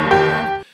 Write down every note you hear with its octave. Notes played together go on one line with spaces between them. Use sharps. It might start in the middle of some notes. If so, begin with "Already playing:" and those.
Already playing: F1 D#2 D#3
G4